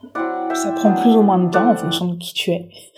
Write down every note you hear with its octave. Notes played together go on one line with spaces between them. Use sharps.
F#3 C4 E4 D5 F#5
E5 G5
F#3 B3 D4
A3 C4 E4 D5 F#5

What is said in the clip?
Ça prend plus ou moins de temps en fonction de qui tu es,